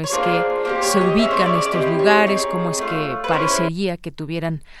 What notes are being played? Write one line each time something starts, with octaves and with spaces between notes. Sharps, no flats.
C#5
A#3 D4 F4 G#4 C5
A#3 D4 G4 C5
C#5
D#5
C#4 E4 G#4 E5
C5
C#5
D5
D5
C4 E4 G4 D#5
C#5
C4 D#4 G#4
A3 D4 F4
B4
C#4 E4 G#4 C5